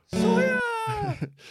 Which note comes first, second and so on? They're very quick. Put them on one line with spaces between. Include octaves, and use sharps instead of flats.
F#3 A3 G3 F#4 E4